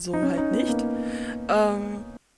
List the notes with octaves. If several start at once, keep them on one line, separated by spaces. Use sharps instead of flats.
D#4
C#4
D#4
B3
A#3